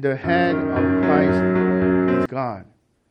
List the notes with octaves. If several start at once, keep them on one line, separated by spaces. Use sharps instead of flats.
F#2
D#3
F#2
F#3
F#2
F#3
F#2
C4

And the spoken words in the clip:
the head of Christ is God.